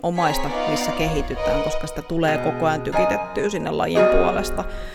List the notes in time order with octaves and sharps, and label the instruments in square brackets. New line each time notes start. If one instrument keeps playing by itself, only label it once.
[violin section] C4 G#4 A#4 C#5 G#5 B6
B3 D#4 F4 D5 F5 F#5
C#5
A#4 B4 D#5 F#5
[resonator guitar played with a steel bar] B2 G#3
F#2 F3 D#5 G#5
F3 G3 B3 F#4 G#4 D#5